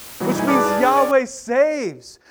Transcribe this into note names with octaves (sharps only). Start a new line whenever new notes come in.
B2 E3 F#3 G3
D#4 E4 B4 G#5
G#4 B4 D5 A5 D6 F6
G#4 D5 A5
D4
C#5 D5 D6 F6